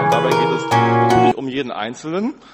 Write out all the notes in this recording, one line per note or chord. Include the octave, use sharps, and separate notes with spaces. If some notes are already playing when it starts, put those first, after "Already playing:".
Already playing: C#3 E3
B4
A#4
A#2 F#3 A#3 C#4
F#4